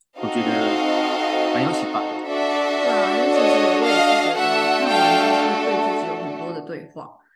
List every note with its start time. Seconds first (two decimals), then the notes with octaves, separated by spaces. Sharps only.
0.18 C4 D#4 F#4 A4 D#5 F5
2.27 D4 F#4 A4 D5 E5
3.32 C#5 D#5
3.84 D#5 F5
4.36 A3 D4 F#4 A4 E5 F#5
4.88 F5 G5